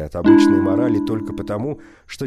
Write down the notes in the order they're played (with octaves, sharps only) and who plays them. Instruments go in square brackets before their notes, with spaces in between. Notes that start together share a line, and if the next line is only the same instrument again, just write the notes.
[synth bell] G#3 D4 E4